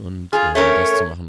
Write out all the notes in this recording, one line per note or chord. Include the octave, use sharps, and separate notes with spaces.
F4 G#4
A3 C#4 A#4 C#5